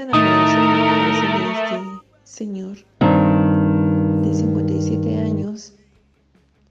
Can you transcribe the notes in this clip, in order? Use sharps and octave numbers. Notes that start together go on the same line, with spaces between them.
A2 D#3 A3 D#4 A#4 D#6
G2 D#3 C4